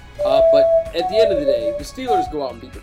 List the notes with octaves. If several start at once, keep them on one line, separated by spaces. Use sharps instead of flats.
D5
E5
F#5
E5
D5
C#5
D5
D5
F#5